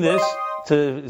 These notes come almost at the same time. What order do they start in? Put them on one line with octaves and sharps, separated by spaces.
C#5 D#5 D#6 C6 G5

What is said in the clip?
this to